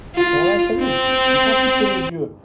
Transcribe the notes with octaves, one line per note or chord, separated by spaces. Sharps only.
F4
C4